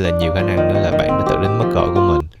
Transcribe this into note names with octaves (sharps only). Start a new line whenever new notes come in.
D4
A#3
F3
D#3
D#3
D#3
C4
G4
G4
F3
A#3
F4